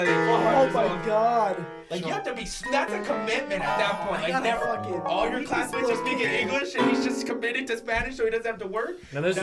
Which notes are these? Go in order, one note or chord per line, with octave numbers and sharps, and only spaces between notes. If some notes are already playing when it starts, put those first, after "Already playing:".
E3 G#4 A#4 A6 B6
G5
B5 A#6
G#3
D#2 A4 E5
D4
D#5 F#5 G5 A5 B5 F6
F#3 D#5
D5 D#5 G#6
G#2
D#3 F#3
C#5 G#5 C#6
D#4
A1 A5
A#4 C#6 G#6 D7
A2 E3 C4 B4
C#3 E3 C#4 F#4 A4 A6 A#6
G#2 G#3 F4 G#4 A4
A#3 C4 C#4 G4 A4 B4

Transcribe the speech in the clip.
I think four, or five Oh years my god. Like you have to be. That's a commitment at that Oh, point. Like never. fucking all your classmates are speaking kid. English, and he's just committed to Spanish, so he doesn't have to work. Now this No.